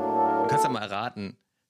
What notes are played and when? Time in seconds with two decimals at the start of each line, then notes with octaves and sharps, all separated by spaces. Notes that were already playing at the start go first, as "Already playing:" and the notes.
Already playing: A2 F#3 A#3 D4
0.15 A4
0.24 A#4
0.41 A#4
0.46 A4